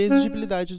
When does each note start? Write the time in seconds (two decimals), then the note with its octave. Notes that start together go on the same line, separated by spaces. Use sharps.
0.09 C#4